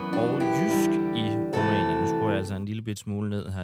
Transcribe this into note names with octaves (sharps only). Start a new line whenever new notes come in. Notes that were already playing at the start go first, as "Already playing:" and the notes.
Already playing: F#2 E3 B3
D4 F#4
E4 G4
E2 D3 G3
D2 C3 E3 A3 F#4 A4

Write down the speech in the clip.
og Jysk i Rumænien. Nu skruer jeg altså en lille bit smule ned her.